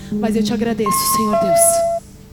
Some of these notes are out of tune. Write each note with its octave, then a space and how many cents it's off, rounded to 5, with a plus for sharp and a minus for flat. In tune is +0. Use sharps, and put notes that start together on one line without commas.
G#3 +10
C6 +35
E5 +40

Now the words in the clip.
mas eu te agradeço, Senhor Deus